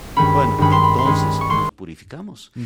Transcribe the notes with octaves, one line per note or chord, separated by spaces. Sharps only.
G2 D#3 G#3 C#4 B5
G2 D#3 G#3 C#4 B5
C6
B5
C6
G2 D#3 G#3 C#4 B5
C#6
D#3 G#3 C#4 C6